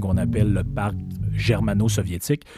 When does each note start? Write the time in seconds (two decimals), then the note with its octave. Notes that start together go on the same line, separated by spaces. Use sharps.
0.12 E2 A#2 A#3
0.40 F#1
0.66 C#3
0.92 F#2
1.19 G#1
1.45 G#1
1.72 G#2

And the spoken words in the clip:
qu'on appelle le pacte germano-soviétique.